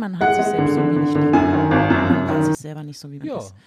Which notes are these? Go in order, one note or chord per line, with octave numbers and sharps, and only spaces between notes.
G#3 F#5
G#3
D3
D3
D3
D3
F#2 G#5
D#3
G#1
F#2
F#2
D#3